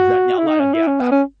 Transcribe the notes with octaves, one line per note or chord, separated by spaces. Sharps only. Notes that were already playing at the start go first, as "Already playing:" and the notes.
Already playing: F#4
E4
D#4
C#4
E4
C#4
B3
C#4